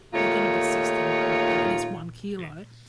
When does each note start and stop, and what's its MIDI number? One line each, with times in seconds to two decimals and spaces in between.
0.14 2.02 39
0.14 2.02 46
0.14 2.02 57
0.14 2.02 63
0.14 2.02 65
0.14 2.02 73